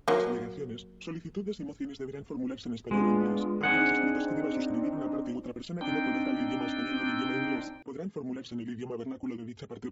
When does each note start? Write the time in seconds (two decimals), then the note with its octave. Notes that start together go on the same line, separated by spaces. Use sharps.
0.08 F#3 A#3
2.91 G#3 B3 D4 F4
3.63 C4 D4 D#4 G#4 F#5
5.81 C4 D4 D#4 G5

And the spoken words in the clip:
Las alegaciones, solicitudes y mociones deberán formularse en español o inglés. Aquellos escritos que deba suscribir una parte u otra persona que no conozca el idioma español o el idioma inglés podrán formularse en el idioma vernáculo de dicha parte o